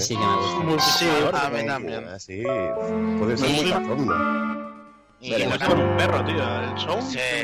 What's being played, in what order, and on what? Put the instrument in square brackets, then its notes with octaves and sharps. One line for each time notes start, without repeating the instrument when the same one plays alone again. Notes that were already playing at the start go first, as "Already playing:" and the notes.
[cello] F2 [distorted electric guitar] F4 [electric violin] B5 C#6
[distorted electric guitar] F#5 [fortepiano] G5 C6 [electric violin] F6 G6
[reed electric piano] C#5 E5
[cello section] F2 A3 A#3 [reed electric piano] A4
[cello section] A3 F#4
[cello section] A3 D4 [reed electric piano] D6 D#6 F6
[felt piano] D2 G2 F3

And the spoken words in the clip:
sí que me gusta. Sí, a mí también. Sí, puede ser muy cachondo. Y no llevan un perro, tío. El show sí.